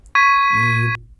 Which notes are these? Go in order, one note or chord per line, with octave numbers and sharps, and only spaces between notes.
C#6 G#6 B6 D#7